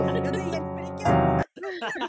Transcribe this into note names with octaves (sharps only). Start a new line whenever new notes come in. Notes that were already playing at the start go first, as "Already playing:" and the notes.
Already playing: F2 C#3 F#3 D#5
E2 C3 D#3 F#3 F5